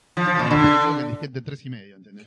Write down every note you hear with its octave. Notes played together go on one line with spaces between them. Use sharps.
F3
F3
A#2
D3